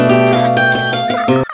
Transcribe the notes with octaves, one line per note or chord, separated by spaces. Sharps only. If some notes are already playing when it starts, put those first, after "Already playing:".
Already playing: B2 A3 D4
G4
F5
G5
G5
F5
F5
C3